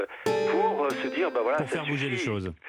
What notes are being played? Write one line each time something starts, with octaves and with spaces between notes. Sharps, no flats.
G3 G#4 A4
C4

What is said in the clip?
Euh, pour se dire, bah voilà, pour faire bouger les choses.